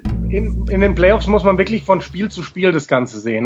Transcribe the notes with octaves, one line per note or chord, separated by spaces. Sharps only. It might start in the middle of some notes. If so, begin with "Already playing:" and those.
A#1 A2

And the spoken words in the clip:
in, in den Playoffs muss man wirklich von Spiel zu Spiel das Ganze sehen.